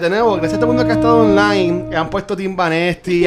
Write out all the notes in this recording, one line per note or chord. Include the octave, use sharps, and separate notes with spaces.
A#1 D#4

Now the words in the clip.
De nuevo, gracias a todo el mundo que ha estado online, han puesto Team Vanesti,